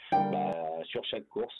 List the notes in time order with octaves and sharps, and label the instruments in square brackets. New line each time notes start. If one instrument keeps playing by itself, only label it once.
[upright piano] D3 G3 A#3 [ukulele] G5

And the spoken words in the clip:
bah, sur chaque course.